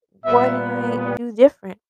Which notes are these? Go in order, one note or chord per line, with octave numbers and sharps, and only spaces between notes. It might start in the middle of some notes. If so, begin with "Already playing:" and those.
A#2 G3 B3 E5